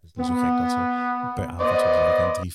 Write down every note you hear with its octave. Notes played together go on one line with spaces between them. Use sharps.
B3
B3 C5 D5 D#5